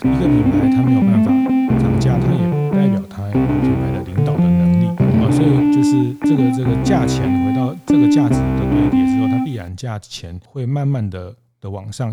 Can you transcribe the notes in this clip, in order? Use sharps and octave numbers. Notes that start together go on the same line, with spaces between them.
C2 C3 C4
D4
C4
D4
C4
C4
G3
A3
C4
C4
C2 C3 A3
F3
F3
F3
D3
G3
C2 C3 C4
D4
C4
D3
F3
D2 C3 G3
A3
D4
D4
C4
C2 C3 C4
C4
D4
C2 C3 C4
D4
C4